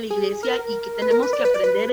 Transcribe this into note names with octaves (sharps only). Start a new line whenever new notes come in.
G#4
A#4
B4
A#4
B4
D5
B4
D5
B4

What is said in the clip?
la iglesia y que tenemos que aprender a